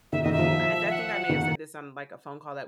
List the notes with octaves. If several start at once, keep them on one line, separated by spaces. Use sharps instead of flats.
D#3 E5
D#3 D#5
E5
F3
F#5
D#3